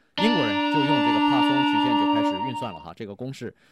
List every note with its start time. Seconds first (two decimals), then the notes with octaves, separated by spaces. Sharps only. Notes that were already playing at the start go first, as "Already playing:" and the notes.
0.19 D4 A#5